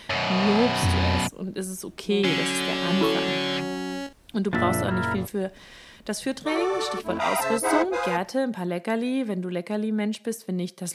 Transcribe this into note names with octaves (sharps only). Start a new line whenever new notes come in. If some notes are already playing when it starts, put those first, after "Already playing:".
F#2 B2
F2
F#3
D3 F#3 C#4
E4 A4 C#6
F#1 A#2 F3 D4 E5 A6
E4 A#4
F#4 A4 D5 D6
F2 A3 E4
E5 F5 G5 A#5 B5 D#6
C#3 C5 E5 A5 E6
D#4 E4 G#4 C5 E5 F#5
B4 C5 F5 G#5 D#6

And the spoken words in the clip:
lobst du es und es ist okay, das ist der Anfang. Und du brauchst auch nicht viel für das Führtraining, Stichwort Ausrüstung, Gärte, ein paar Leckerli, wenn du Leckerli-Mensch bist, wenn nicht das